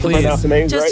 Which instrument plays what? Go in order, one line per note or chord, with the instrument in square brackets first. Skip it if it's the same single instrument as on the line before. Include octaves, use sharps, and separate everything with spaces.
[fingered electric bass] G#1 A2 E3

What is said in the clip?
just to the names, Just right?